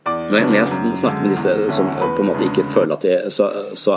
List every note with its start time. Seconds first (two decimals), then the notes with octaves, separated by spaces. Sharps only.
0.06 E2 D5 D6
0.39 C#3 F#3 B3 D4
0.71 F#2
1.04 D3 G#3
1.36 E2
1.69 D3 A3 C#4
2.01 E2 B4 B5
2.34 C#3 G#3 D4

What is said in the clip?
Når jeg snakker med disse som på en måte ikke føler at de så, så